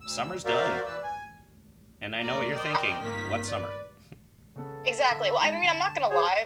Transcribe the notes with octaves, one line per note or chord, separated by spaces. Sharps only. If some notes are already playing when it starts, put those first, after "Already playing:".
D2 E6
F#4 A#4 C5 D5 E5 F5
E3 B4 D5 E6
G#5
D#2 A3 A#4 D5 A#5
A#4 C5 D5 D#5 G5
G1 C3 D#3 A#3 A#4 B6
B4 D5
C#3 B3 A4
D3 E5
G#3 D#4 E4 A5
D3
G#4 C5 C#5